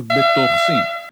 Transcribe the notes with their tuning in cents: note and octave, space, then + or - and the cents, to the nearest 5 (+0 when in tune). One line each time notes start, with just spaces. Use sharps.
E5 +45